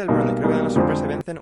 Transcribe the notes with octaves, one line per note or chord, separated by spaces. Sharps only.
B1 B2 G3 A#3 D#4
B1 B2 G3 A#3 D#4
F2 D3 F3 G#3 C4